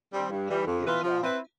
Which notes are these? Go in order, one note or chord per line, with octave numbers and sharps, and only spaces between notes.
G3 C4
G2
E3 G3
F2
E3 B3 F4 B4
F3
C4 E4 B4